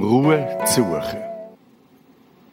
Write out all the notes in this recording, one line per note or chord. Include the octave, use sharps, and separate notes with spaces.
F#3 E5
A3 B4